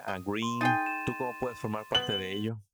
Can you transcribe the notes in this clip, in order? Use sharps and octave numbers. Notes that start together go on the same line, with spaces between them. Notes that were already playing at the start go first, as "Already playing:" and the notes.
D#5
C6
D#4 G#4 G5 A6 D#7
E7
B3 F#7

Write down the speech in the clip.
a green, tú cómo puedes formar parte de ello,